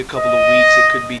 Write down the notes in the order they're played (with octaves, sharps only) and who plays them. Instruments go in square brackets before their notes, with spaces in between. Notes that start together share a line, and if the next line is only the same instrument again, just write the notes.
[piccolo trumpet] D#5